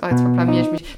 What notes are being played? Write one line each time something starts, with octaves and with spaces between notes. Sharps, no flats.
B2
D#4